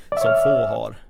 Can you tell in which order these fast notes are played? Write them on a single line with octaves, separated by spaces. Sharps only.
D5 E5 C#5 F6